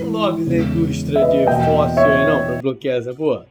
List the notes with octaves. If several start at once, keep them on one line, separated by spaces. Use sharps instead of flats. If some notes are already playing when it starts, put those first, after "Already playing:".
Already playing: G#2 E3 G#3
E2 C#3 G#3
E5
B4 D#5
E2 B2 A#3 D#5 G5
C#5 E5